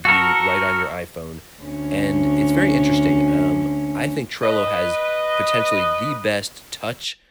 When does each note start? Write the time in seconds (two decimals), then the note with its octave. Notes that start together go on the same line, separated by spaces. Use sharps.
0.05 F#4 A4 A#4
1.62 D2 C#4
4.43 B4 D#5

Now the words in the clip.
view right on your iPhone. And it's very interesting. Um, I think Trello has potentially the best touch